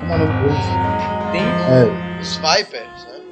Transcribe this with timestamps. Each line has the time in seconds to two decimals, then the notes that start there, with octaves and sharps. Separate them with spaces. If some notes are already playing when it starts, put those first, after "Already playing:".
Already playing: F2
0.12 G#1
0.30 G#1
0.48 F#3
0.66 F#3
0.84 G#3
1.02 G#3
1.21 G#3
1.39 F3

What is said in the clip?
Como é o nome deles? Tem O- É. Os Vipers, né?